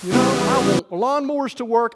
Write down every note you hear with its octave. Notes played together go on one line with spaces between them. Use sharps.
E2 C#3 E3 G3 B3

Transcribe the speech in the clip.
You know, I want lawnmowers to work.